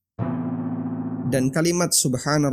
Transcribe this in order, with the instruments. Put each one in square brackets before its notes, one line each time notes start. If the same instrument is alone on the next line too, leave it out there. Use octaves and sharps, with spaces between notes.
[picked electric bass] A2 C3 E3 B3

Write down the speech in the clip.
Dan kalimat Subhana